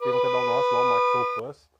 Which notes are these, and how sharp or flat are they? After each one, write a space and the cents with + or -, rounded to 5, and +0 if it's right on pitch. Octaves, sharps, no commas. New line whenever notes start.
B4 +0 D#6 -35